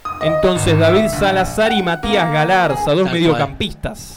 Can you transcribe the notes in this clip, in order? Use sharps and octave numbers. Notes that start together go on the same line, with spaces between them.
D#6
D#5
G#1
E5
A#1
F#5
A#3
G#4